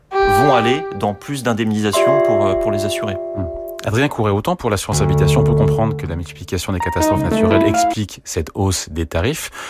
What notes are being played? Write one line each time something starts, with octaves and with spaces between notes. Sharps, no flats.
G4
F4 G4 D5 E5 C6
D2
A#5
D#4
C#2
A3
E4
F5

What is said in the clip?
vont aller dans plus d'indemnisation pour, pour les assurés. Hum. Adrien Couret, autant pour l'assurance habitation, on peut comprendre que la multiplication des catastrophes naturelles explique cette hausse des tarifs,